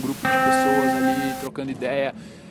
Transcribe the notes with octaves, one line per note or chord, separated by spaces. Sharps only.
C4